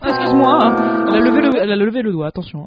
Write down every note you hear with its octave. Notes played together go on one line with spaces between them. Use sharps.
B2 C4
B2
B2
A2 A#3
A2
A2
A2
A2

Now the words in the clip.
Ah, excuse-moi. hein. Elle, a levé le, elle a levé le doigt, attention.